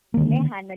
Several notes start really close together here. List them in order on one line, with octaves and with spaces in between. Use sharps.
A#3 D#3 D3